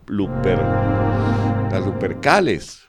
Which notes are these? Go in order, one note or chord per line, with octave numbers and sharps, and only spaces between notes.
F1 G#2 A#3 C4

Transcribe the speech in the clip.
luper, las lupercales.